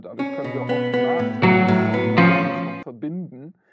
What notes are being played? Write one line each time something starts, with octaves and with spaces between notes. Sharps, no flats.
C#4
B2
B3
B3
A2
A2 F#3
A2
B3
F3 C#4